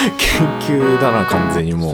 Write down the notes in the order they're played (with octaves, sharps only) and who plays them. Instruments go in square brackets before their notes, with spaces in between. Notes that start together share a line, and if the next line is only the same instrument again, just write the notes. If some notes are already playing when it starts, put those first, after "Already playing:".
Already playing: [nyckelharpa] C#4
[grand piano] B1 B2 G#3 [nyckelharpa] D#4
[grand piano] B2 F#3 B3 [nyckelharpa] F#4
[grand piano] C#3 E3 G#3